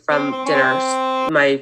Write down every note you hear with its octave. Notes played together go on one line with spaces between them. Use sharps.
C4
C4
C#4
C4